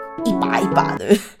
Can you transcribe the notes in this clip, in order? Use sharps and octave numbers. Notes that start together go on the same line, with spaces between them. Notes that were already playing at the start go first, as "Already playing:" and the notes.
Already playing: A4 C#5
E4
F#3 C#4 F#4
G#4
A4
D#3 G#4 B4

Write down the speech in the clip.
一把一把的